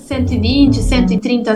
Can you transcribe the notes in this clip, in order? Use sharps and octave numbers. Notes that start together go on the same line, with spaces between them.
F#2
F2
A1
A2
F1
F#3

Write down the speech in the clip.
120, 130